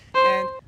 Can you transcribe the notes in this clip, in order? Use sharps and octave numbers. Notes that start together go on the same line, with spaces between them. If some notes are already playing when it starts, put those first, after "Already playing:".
C5